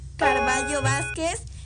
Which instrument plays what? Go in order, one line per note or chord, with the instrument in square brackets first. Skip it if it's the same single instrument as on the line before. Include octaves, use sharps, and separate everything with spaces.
[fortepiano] G#4 C#5 [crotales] F#6 D#7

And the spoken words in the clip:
Carballo Vázquez.